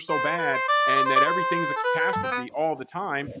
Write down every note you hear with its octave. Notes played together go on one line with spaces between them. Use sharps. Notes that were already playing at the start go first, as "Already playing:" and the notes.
C5
B4
C5
D5
D5
C5
D5
C5
A4
B4
B4
A4
C4
B3